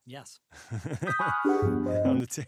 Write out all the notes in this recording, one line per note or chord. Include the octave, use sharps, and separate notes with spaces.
D#6 G6 B6
G#5 B5 C#6 D#6 F6 F#6
D4 G4 G#4 B4 F#5
G2 F3 B3
C5 D#5
A3 C4 B4